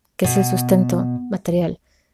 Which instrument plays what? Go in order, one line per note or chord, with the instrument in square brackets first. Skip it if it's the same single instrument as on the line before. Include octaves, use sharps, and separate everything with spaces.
[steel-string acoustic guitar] B2